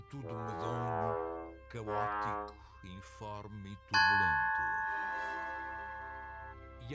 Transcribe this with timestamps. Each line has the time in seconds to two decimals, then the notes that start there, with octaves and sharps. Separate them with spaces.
0.23 E2
1.86 G#2
3.94 A5 C6 C#6 F#6 G#6 A6